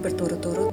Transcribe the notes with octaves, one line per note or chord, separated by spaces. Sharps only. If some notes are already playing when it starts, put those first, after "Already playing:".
Already playing: A2 E3 D#4 F#4
G#4
A4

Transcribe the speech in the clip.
berturut-turut